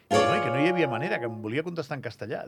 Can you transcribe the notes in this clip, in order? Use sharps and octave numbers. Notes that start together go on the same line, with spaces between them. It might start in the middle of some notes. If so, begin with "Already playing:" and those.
F4 G#4 B4 C#5 D5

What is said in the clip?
I no, i que no hi havia manera, que em volia contestar en castellà.